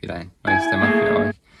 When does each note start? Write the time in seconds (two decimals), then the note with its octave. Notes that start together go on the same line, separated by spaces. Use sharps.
0.47 E4 G#5
0.81 A3 A#3 G#4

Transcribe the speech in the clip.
wieder ein neues Thema für euch.